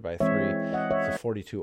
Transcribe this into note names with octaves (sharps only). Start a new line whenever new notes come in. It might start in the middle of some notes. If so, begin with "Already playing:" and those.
E3 G#3 C4 C#5 E5
D#5 F#5
C#5 E5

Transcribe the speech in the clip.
by three. It's a 42